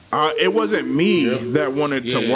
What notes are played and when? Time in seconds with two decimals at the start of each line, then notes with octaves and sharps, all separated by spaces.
0.13 A#4
0.33 A4
0.48 E4
0.52 D#4
0.72 E4
0.98 F4
1.24 F#4
1.51 G4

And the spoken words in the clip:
Uh, it wasn't me that wanted to Yeah.